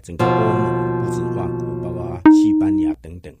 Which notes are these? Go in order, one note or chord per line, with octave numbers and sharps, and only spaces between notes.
D#2 B2 F3
D#4